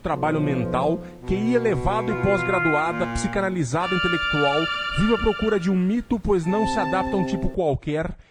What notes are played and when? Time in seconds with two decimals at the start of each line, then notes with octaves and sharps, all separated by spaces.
0.11 B1 F3
1.20 B2
2.04 F4
2.87 A#2
3.80 D5 F6
6.46 C3 A5